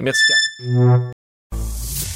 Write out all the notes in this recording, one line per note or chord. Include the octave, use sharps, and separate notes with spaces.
A6
B2